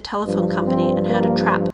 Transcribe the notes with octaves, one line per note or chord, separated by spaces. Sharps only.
G2 F3
C4
A#3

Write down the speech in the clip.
telephone company and had a trap